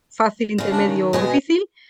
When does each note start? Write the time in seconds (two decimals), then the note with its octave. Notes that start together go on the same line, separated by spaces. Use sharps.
0.58 C#3 G#3
0.72 D4
0.87 D#3
1.13 B2 G#3 D#5 G#5